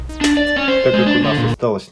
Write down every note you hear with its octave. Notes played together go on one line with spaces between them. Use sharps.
D4
D5
C#4
C5
G#3
D4
D3
A#2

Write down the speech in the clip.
Так как у нас осталось